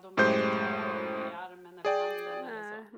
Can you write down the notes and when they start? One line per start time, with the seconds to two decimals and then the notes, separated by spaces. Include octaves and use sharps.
0.17 F#2 A2 G#3 G4 C5 G6
1.85 G#4 D5 G5